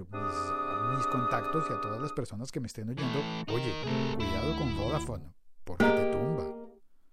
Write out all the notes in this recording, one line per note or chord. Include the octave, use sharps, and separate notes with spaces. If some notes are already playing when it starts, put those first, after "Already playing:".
C3 D4 G#4 D5 D#6
E3 A3
D#4 A#4
C3 A3 G#4 A#4
D2 E4
A3 A#3 G4 G#4 D#5 A#5